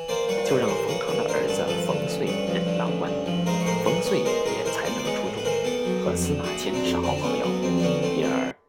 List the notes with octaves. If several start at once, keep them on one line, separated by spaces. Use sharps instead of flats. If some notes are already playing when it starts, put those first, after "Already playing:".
Already playing: E3
A#3 C5 D5
G3 B4 C#5
C5
A2 B4 C#5
C#5
E3 A#4 C5
A#3 B4 C#5
D3 B4 C#5
A1 A#4 C5
G2 A4 B4
F3 A4 B4
D3
A1
G2 B4 C#5
F3
D3
A1
G2
F3
G#3 A#4 C5
C#5
A2 A#4 C5
E3 B4 C#5
B3 B4 C#5
G#3 A#4 C5
A2 G#4 A#4
E3 A#4 C5
B3 C5 D5
D5
G#3 B4 C#5
A2
B4
E3 A#4 C5
B3 G4 A4
F#3
F2
D3
A3 F#4 G#4
F#3
C4 D4
F2
D3 C4 D4
D4
A3 B3 C#4
F#3 B3
F2 C4
D4
D3 B3 C#4
A3 C4
E3 C4